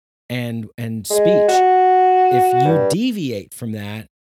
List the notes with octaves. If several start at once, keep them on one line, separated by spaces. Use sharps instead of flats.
G#3
F#4
G2